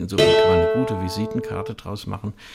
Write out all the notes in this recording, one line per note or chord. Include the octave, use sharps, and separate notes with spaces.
A3 E5